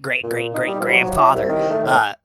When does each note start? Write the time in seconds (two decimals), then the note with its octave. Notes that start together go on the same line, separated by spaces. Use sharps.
0.23 A#2
0.54 D#4
0.67 G3
0.80 F3
0.92 F#3
1.16 E4
1.35 C2
1.49 D#3
1.70 A3
1.84 A2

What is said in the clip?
great great great grandfather, uh,